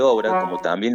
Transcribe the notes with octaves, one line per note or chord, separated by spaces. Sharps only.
A#5
F#3 A#5
A#5
A#5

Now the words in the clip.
obra, como también